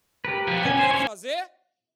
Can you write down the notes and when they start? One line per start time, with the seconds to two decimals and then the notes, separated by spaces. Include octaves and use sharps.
0.25 G4 A#4 B4
0.48 F3 B3
0.65 D2 C#4 G#5
0.79 C5
0.91 C#4 E4 C#6